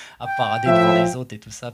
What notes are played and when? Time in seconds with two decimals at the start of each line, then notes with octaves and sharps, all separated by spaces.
0.25 G5
0.67 A2 F3 E5